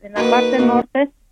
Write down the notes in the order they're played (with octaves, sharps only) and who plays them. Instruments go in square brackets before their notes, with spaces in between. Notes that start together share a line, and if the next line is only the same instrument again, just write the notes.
[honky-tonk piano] A#3 D#4 F#4 [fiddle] B4
[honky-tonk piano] A#3 D#4 F#4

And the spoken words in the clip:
en la parte norte